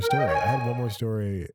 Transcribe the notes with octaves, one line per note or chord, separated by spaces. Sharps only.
A#4
G5
D#5
C#5
G#5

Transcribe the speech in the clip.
story. I had one more story